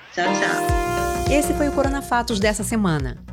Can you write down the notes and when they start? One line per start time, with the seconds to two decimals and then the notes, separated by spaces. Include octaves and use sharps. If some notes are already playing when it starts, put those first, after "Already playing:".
0.25 D#3 G3 F4